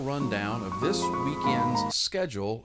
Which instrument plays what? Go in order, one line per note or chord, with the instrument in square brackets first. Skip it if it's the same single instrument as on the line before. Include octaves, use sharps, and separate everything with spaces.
[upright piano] G#2 F#3 A#3 C#6
D#6
C#6
F2 F3 G#3 D#6
B5
C#6
G#2 D#3 A#3 B5
B5
A#5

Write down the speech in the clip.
rundown of this weekend's schedule